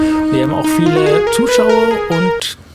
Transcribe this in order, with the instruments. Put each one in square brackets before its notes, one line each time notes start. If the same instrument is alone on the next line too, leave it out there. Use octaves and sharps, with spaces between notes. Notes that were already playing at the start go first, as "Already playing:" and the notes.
Already playing: [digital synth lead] D#4
D#4
F4
F#4
G#4
A#4
B4
A#4
G#4
A#4